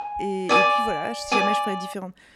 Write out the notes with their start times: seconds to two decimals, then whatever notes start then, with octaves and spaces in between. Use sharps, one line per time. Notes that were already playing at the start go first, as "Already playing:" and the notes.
Already playing: G#5
0.49 D5 G#5 D6
1.31 D5 G#5 D6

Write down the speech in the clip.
Et, puis voilà, si jamais je ferais différente.